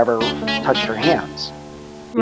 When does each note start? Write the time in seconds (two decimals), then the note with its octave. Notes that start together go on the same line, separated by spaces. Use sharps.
0.21 D2 D4
0.42 A3
0.48 C#4
0.61 D2
0.75 G#3
0.82 A3
1.03 D2 G3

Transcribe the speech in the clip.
ever touched her hands. You